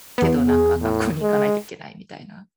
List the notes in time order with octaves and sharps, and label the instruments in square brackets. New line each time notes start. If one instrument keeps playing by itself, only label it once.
[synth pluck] E2 B3
[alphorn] G#4
A2
G#3